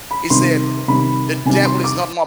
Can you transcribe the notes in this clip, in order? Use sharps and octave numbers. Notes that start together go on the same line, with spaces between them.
B5
C3 D#3 G3 C6
C3 D#3 G3 B5
C3 D#3 G3 G#5
C6
D6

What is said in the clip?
He said, The devil is not more